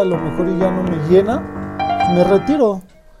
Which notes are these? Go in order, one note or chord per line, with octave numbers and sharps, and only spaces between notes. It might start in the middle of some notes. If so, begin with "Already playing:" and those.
Already playing: A#4
E2
E3
E2
G1
G1
G1
G1
G1 G5
F5
G1 G5
F2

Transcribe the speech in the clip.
a lo mejor y ya no me llena. pues me retiro.